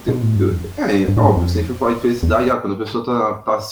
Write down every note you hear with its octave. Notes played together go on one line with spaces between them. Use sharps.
B2
A2
G2
F2
G2
A2
G2
F2
E2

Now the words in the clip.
Tem, eu- é, óbvio, sempre fala de felicidade, ah, quando a pessoa tá, tá se